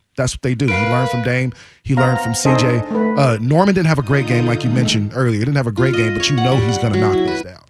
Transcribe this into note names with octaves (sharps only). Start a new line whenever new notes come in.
A#4 B4 F5 D7
B3 C5 F5 A#5
A#5
D4 D#4 G#4 A4 C5 D#5
A3 B4
D3 D#4 F4 D#6 G6
D#3 G#3 A3 A4
F4
D#5
C#5
F#5
G3
F#5
F#3
E4
B4